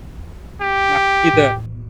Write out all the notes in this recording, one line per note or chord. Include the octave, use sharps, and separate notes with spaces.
G4